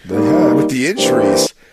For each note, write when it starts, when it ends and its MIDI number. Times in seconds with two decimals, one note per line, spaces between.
0.12 0.66 55
0.12 0.66 58
0.12 0.66 63
0.96 1.44 52
0.96 1.44 58
0.96 1.44 62
0.96 1.44 67
0.96 1.44 72